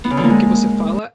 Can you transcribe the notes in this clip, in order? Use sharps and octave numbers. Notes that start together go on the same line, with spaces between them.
B3
C#3
D3
A#3
G#3